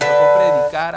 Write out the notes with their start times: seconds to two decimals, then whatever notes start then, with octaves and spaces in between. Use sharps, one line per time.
0.01 D3 A4 B4